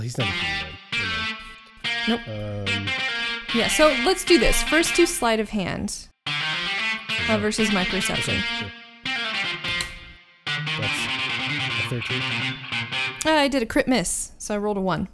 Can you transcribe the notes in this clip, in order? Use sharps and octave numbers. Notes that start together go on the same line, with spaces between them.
G3
F3
G3
A#3
A3
A#3
A#3
C4
C4
A#3
D#3
F3
G3
A3
A#3
C4
A#3
C4
A#3
C4
A#3
A#3
C4
D3
D#3
F3
G3
A3
A3
A#3
A3
C4
A#3
A3
A3
A#3
A#3
C4
A#3
A3
G3
F3
F3
D3
D#3
C3
D3
A#2
C3
C3
A#2
C3
D3
C3
A#2
C3
C3
A#2
C3
A#2
C3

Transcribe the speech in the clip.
He's not a humanoid. Never mind. Nope. Um, Yeah, so let's do this. First, do sleight of hand uh, versus my perception. Okay, sure. That's a thirteen. Uh, I did a crit miss, so I rolled a one.